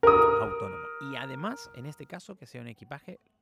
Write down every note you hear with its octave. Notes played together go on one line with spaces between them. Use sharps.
A#4 D#6